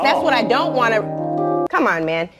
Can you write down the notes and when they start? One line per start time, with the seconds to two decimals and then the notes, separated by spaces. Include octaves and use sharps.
0.02 C#4 D#4
0.21 D#3
0.41 G3
0.60 D#3
0.79 G3
0.99 D#3
1.17 F3
1.37 C#4 G4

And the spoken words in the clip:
That's what I don't want to. Come on, man.